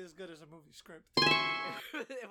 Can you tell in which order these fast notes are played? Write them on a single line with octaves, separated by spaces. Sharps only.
C6 G#5 E5 C#6